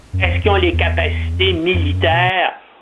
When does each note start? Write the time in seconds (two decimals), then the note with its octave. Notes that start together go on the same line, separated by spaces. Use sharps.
0.13 F#2
0.24 E2
0.33 F2
0.44 F2
0.53 E2
0.73 E2
1.34 F2
1.74 F2
1.94 F#2
2.13 B2